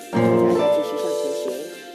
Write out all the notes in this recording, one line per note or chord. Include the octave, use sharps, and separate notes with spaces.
F#2 A#2 F3
A4 B4 D5